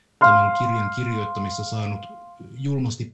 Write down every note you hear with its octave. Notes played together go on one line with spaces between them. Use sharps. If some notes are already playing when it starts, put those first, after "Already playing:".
F5 C6 F6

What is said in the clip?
tämän kirjan kirjoittamista saanut julmasti